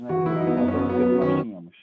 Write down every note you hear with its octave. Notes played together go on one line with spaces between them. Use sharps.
E3 F#4
F#3 E4
D#4
F#3
B3
F#2 B3
C#4
F#2
B3
F#3 B3
F#3
D#3 C#4